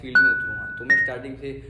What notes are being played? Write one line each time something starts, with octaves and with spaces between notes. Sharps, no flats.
F#6
A#6